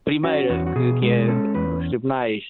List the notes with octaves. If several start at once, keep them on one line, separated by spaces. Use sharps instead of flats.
C#4 F#4
E2 F#4
F#4
B2 G#4
G#3 G#4
C#4 A4
E2 B4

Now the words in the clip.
primeira, que, que, é nos tribunais